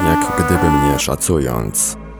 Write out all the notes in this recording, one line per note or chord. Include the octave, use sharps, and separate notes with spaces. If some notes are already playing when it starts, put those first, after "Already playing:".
Already playing: D4
B3
D4